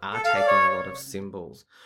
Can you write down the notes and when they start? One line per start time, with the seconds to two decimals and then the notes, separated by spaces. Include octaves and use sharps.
0.13 A4
0.25 F5
0.36 D5
0.47 C#5